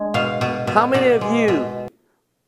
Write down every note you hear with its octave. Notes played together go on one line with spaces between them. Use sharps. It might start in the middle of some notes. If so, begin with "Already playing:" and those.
Already playing: G#3 D4
B2 F5
B2
B2
B2 D5
G#3
B2